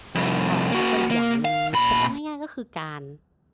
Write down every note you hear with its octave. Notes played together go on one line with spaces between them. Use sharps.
C2 F2
A#3 F#4
A#3
F5
A#2 B5